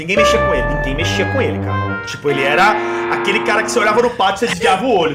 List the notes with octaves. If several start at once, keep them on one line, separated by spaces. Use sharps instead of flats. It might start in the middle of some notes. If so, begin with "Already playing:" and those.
C2 C#5 D5
A5
E1
G2 G#4
C5
A#4
B2 F4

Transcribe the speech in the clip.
Ninguém mexia com ele, ninguém mexia com ele, cara. Tipo, ele era aquele cara que você olhava no pátio e você desviava o olho,